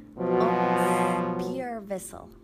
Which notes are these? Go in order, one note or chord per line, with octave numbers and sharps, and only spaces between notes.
B2 F3 F#3